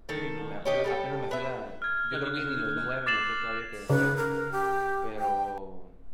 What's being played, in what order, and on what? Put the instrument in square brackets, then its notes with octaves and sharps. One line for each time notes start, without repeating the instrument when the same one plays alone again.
[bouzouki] D#3 A4
C#4 G4 D#5
G3 A4 G5
B3 E5
[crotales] F6 G#6
F#6
D6 A6 C7 E7 F#7
[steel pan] C#3 [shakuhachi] B4
[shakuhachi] A#4
G4
G5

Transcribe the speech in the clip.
Sí, no. apenas, me hacía la. Yo creo que ni los nueve me sé todavía que fue. Pero.